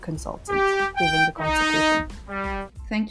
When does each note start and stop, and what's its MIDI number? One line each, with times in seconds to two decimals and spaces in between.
0.49 0.88 67
0.96 1.24 79
1.39 2.01 63
2.29 2.62 55